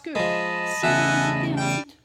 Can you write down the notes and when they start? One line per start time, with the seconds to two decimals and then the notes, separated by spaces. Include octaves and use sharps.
0.15 F3 G#3 D#5 A5 B5
0.83 E2 C#3 A4 E5 F#5 G#5
1.57 G3 G5